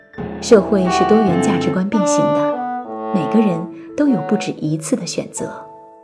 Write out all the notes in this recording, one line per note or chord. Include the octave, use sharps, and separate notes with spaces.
D#1 F3 G#3
E3
F#4 G4
G2 D3 F3 C4 A4
D4
B3
A2
F#3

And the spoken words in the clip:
社会是多元价值观并行的，每个人都有不止一次的选择。